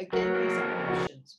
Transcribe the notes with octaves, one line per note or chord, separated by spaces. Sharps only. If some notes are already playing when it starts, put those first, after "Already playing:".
F#3 F#4 A#4
A#3
F2
C#3
F#4